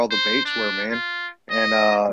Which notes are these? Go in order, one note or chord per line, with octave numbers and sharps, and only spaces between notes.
C5
D4
F4
D#5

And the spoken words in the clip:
all the baits were, man. And uh,